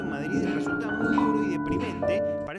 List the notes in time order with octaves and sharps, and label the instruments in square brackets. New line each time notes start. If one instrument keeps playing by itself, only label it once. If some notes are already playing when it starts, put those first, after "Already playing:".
Already playing: [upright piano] D2 D3 G#3 C#4 F6 F#6
C#3 F3 G#3 D4
F6
F#6
D2 D3 F3 A3 C#4 F6
B5
F#2 F3 A3
D5